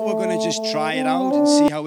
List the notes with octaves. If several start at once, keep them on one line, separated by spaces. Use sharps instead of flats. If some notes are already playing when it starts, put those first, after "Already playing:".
Already playing: A3
A3
C4
D4